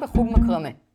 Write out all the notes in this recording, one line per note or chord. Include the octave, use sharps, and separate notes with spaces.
A#3
A#3